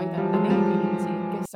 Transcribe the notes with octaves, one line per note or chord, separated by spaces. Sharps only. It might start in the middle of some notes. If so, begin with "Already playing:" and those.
Already playing: E3 F#3
F3 G3
F#3 G#3
F3 G3